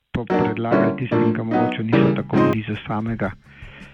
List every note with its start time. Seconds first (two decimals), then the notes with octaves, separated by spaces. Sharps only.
0.30 F#3 A#3 D4
0.71 D3 G3 A#3 C#4 E4
1.11 A2 F3 A#3 D4
1.51 F#3 B3 D#4
1.92 C#3 E3 G3 A#3
2.33 C#3 F3 G#3 C4 D#4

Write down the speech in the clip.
predlagali tistim, ki mogoče niso tako blizu samega